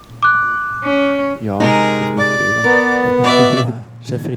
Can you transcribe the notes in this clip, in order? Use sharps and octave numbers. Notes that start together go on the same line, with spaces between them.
D6 F#6
C#4
C3 G#3 D#4 G#4 A#4
D5 D6
B3 A#4
B2 D5 E5